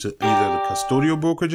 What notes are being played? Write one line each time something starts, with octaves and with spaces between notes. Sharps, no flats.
G4 A#4 D5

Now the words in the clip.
to either the custodial brokerage